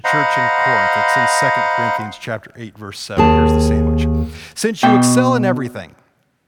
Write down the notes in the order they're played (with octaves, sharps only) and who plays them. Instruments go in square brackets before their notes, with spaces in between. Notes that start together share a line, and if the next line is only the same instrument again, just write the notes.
[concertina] C5 D#5 F5 F#5 A#5 B5
[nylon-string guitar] D#2 G#4 A5
[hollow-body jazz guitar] B2 G5